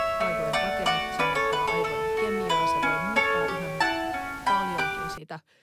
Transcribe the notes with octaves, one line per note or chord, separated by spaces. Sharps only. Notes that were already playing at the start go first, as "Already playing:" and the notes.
Already playing: C#5 E5
A3
A3 D5 F#5
F#4 D5 F#5
C#4 B4 D5
A4 C#5
A3 B4
A4 C#5
A3 A4
F#4
E4 B4
C#4
C#4 A4 C#5
G4
E4 F#5 A5
C#4
C#4 G5 B5
G4 D6 F#6